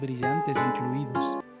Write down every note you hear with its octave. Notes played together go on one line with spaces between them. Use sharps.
G#4
G#3 D4 A4 B4
C#4 F4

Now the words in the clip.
brillantes incluidos.